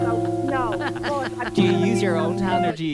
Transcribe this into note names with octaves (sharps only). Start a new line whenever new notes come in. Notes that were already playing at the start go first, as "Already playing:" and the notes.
Already playing: A2 F3 F5
A#2 G3
F5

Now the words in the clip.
So no. But I've Do you given them a use your own something, hand or do you